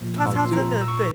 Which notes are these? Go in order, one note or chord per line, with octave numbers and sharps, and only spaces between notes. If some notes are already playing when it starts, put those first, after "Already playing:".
Already playing: A#2 F3 A#3
A#2 E6
C6
F3 A#3
A#5
A#2 A#5
E6
C#6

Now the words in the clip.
他，他真的 对。